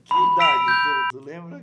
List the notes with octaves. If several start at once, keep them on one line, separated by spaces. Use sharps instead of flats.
B5
E6 B6 D7 F7
G6